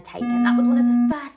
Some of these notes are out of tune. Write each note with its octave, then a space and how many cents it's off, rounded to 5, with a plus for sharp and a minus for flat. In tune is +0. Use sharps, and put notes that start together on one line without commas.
B3 -45